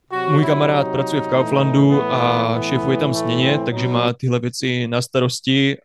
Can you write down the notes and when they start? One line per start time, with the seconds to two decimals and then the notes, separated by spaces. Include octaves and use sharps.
0.11 C3 F#3 F#4
0.41 E4
0.71 D#4
1.31 A2 E3
1.90 B3
2.51 A2 E3 B3
3.11 A3
3.41 C4
3.70 F#3 D#4
3.76 B2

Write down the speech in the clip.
Můj kamarád pracuje v Kauflandu a šéfuje tam směně, takže má tyhle věci na starosti